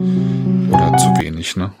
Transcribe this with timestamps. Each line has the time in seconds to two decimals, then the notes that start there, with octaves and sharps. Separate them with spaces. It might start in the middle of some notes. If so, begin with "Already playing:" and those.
Already playing: C3 F#3
0.16 C3
0.46 F#3
0.74 C3 G#5
0.94 F#5
1.02 F#3